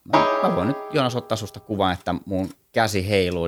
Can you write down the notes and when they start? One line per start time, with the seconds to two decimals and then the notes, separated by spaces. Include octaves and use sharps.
0.13 D#4 E4 G4 G#4 C#5